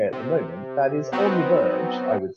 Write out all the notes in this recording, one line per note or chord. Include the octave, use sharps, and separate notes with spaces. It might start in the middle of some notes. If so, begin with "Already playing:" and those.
C3
F#3 B3 C4 D#4 F#4